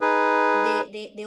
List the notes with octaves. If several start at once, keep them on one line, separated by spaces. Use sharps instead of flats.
D#4 G#4 B4